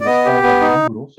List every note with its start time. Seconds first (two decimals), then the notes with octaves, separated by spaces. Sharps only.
0.01 D5
0.06 B3 D#5
0.25 G4
0.43 B3
0.60 D#4